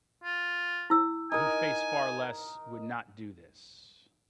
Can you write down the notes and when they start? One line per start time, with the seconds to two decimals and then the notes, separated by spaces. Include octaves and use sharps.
0.24 F4
0.90 E4 E6
1.32 D#4 A#4 G#5